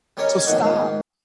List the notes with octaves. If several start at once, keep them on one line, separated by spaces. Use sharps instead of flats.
G3 C#4 A#4 C#5 D#5
A#1 B2 D#3 F#4 D#5
G#2 D#3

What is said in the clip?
So stop.